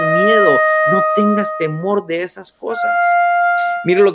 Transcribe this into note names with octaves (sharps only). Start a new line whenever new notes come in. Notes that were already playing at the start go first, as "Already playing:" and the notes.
Already playing: D#5
F5